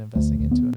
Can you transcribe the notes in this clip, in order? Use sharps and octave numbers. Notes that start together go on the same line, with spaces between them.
D2 A3
D2
B3